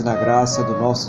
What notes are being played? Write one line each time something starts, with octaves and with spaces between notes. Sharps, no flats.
D#5
C#5